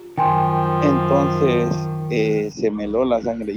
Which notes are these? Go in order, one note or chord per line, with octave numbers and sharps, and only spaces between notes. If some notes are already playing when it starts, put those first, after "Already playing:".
F#2 D#3 F3 G5 G#5 C6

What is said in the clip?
Entonces, eh, se me heló la sangre.